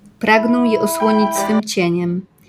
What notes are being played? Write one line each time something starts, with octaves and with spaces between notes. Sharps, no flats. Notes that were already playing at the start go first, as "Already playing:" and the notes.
E4
G5 B5
G#3 G4 D5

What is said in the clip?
pragną je osłonić swym cieniem.